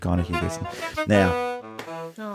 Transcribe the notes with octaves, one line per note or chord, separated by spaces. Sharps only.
A2 F#4
F4
E3
E4
B2 F4
E4
D#4
B2 B3
A2
E3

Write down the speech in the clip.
gar nicht gegessen. Naja. Ja.